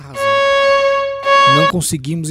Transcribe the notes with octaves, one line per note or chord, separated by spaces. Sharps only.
C#5
C#5